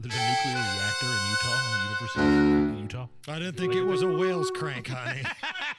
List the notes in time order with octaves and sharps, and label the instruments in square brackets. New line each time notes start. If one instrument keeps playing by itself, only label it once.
[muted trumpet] E4 [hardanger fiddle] A4 G5
[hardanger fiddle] C5 [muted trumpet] F#5 [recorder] F#6
[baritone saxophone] D2 [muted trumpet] A#4
[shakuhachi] F#4